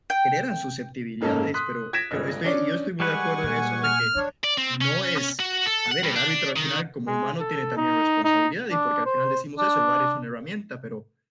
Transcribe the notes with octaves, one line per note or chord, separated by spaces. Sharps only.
G5
F#1 G#2 A#3 C#4 A4
C6 D#6 F#6 B6
G#6 A#6 B6 D7 E7
G1 C#2
C#4 D4 C#5 D5
G3 G#3 B4 F#5 G#5 C#6
A#2
F6
F3 D4 C#5
D5
C4
C#4
F#4
A4
F#5
G2
D4
D#3
G#3
A4
D#4
D#4
D4
C5
D4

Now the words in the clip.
generan susceptibilidades, pero, pero estoy, yo estoy muy de acuerdo en eso de que no es, a ver, el árbitro al final como humano tiene también responsabilidad y porque al final decimos eso, el VAR es una herramienta, pero